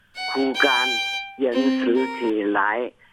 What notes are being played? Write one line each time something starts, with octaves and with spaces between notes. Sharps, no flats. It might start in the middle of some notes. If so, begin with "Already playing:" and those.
F#5
G5
C4
A#4